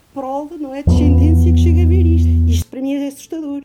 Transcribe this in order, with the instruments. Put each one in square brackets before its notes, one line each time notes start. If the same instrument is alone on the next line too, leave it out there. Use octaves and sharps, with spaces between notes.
[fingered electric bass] E2 F3 A#3 B3